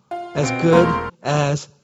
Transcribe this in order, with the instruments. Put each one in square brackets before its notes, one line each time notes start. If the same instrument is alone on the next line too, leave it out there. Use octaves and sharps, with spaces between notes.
[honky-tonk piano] F4
[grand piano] B2 C4 D7
[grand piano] E1 A3 F6 [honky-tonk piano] F4 A#4 C6